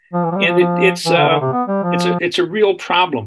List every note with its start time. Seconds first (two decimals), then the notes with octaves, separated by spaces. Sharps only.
0.13 F3
0.24 E3
0.31 F3
0.36 G3
0.47 F3
0.60 F3
1.05 E3
1.18 D3
1.29 D3
1.41 C3
1.52 B3
1.68 G3
1.83 F3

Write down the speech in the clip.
And it, it's um, it's a it's a real problem.